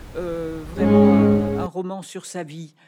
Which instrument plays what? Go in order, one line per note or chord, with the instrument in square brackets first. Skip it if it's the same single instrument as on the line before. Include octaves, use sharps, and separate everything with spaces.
[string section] G#2 G#3 C#4